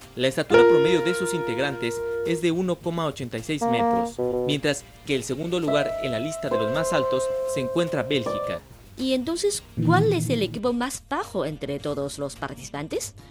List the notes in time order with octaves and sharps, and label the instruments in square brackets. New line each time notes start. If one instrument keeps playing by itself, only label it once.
[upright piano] F4 A#4
[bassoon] A#3
A#3
B2
B2
[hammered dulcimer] E5
C5
D5
[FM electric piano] A#2 D#3 E3